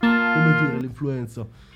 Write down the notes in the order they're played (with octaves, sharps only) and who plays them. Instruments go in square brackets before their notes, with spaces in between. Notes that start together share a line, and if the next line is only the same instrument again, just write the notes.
[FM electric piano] A#3 A5 [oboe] F4